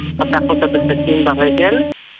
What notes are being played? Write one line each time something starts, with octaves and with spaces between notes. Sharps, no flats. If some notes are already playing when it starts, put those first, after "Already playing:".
Already playing: E2 D3
C#4
D4
C#4
D4
C#4
D4
E2 D3 C#4
D4
C#4
C#4
D4